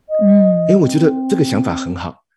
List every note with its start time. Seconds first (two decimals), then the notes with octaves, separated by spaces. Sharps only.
0.08 D#5
0.79 C4